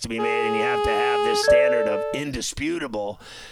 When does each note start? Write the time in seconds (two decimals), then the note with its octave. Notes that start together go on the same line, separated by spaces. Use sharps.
0.19 G#4
1.43 A4 D5 G#6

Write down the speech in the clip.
to be made and you have to have this standard of indisputable,